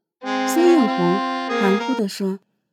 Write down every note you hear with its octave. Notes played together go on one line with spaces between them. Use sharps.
G#3 C4
A#3
C#4
F4
F4
A#3 G#4
A#4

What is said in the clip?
苏映红含糊地说。